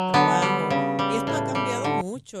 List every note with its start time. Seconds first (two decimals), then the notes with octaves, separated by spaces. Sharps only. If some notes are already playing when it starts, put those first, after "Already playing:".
Already playing: F#3
0.14 D3 B3
0.42 G3
0.70 C#3
0.99 G3
1.27 A2
1.55 G3
1.84 D3